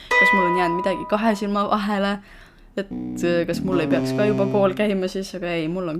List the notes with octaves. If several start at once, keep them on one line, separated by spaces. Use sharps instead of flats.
B4 D#5
B1
D#1
C#3
C3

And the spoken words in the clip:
kas mul on jäänud midagi kahe silma vahele. et äh, kas mul ei peaks ka juba kool käima siis, aga ei, mul on